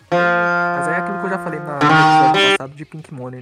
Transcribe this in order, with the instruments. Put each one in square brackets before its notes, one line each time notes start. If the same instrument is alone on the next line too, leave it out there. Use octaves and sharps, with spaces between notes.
[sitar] F3
D3
D#3
G3